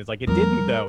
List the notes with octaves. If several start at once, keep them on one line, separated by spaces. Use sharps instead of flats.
F2 G3 A#4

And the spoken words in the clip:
It's like, it didn't though.